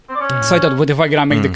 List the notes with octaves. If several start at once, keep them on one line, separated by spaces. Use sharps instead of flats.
C4
D5
C#4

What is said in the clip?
So I mm-hmm. thought, what if I gonna make the mm.